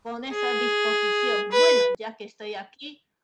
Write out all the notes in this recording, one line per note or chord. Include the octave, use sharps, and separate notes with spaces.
G#4
B4